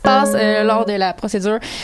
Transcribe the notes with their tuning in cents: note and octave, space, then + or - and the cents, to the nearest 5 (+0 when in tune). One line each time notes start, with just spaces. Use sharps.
G#3 +0 C#5 +0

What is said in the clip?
passe euh, lors de la procédure.